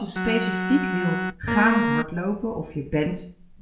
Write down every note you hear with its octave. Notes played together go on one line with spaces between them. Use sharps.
F#3
A#3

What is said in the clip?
je specifiek wil gaan hardlopen of je bent,